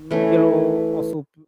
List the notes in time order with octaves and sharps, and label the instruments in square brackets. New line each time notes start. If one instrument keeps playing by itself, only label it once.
[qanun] E3 A3 C#4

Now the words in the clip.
wielu osób,